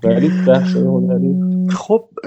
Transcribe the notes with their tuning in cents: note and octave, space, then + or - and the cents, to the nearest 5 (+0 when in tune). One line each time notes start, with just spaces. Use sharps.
F#3 -15